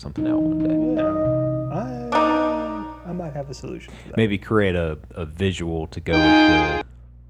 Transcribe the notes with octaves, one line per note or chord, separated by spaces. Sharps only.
D#4
E3
D#4
D#5
C3
D4 D#4
D#4 F4 G#4 G5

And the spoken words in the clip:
something out one day. Yeah. I I might have a solution for that. Maybe create a, a visual to go with the